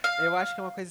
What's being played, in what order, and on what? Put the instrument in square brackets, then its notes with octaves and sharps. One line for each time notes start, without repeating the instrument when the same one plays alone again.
[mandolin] F5